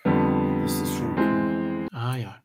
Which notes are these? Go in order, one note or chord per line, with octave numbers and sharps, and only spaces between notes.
F2 D3 G3 B3
E3 G#3 C4